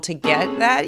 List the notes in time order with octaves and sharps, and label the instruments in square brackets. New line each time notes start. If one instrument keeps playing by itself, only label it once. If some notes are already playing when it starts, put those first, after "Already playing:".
[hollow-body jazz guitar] C4 C#4 G#4 A4 B4 C#5